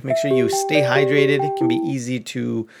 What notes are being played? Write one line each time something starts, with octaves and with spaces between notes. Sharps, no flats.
E5
G4
G5
D5
G4
G4
G5
E4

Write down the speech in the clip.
Make sure you stay hydrated. It can be easy to